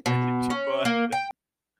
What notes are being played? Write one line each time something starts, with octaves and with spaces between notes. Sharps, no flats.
B2
C#4
A#3
G5